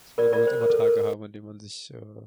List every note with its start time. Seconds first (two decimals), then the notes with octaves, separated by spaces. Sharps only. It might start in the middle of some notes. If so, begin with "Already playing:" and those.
0.18 A#4 D5
0.33 A#4 D5
0.47 C5
0.61 A#4
0.70 A4
0.80 A#4